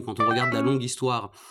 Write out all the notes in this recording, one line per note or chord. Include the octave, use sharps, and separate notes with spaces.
D5
G5
E5
C#4